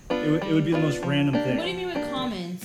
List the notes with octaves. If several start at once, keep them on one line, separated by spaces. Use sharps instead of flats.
B3 D4 F4
G3
B3 D4 F4
F3
A#3 D4 G4
F3
A#3 D4 G4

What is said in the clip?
It, w- it would be the most random thing. What do you mean with comments?